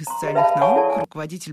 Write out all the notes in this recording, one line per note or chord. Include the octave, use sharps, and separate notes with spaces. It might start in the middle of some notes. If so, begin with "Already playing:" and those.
A#5 C6
G4 G#4 D#5
B4 E5 F5 A5 B5
C#5 F#5 G#5 A5 C#6 D6
E4 G#4 A4 D5 A5
G#5